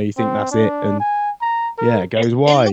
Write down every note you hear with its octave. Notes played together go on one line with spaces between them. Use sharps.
C4
D4
G#5
A#5
A#4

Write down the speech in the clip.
You think that's it, and yeah, it goes it, wide.